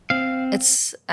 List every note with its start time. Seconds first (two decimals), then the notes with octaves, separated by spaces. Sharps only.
0.10 C4 F5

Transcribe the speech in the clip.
it's